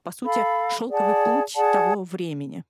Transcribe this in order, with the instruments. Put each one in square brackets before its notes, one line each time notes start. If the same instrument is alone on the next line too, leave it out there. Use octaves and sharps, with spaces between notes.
[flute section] A4 F5 B5
G#4 D5 F#5 A5
G#4 D5 F#5 A5